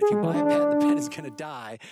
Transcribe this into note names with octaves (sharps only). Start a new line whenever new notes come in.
G#4
G#3
E3
D4
D4